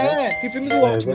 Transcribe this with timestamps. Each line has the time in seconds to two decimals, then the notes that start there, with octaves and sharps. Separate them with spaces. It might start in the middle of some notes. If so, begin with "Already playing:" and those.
Already playing: C5 D#5 G5
0.31 C7
0.70 A#4 F5